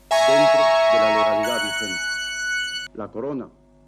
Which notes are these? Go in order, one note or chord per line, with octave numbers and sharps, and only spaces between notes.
E5 G#5 A#5 C#6
F#6 C#7